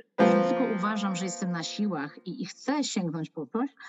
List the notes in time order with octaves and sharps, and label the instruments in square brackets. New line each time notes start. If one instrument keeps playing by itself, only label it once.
[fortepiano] F3 A#3 C4 B4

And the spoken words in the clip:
jeżeli tylko uważam, że jestem na siłach i, i, chcę sięgnąć po coś,